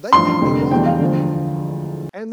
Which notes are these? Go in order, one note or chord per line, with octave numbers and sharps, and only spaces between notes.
A1 G2 F3 C6
F1 F2 D3 G3
E1 E2 B2 G3 G5
F5
D2 D3 F3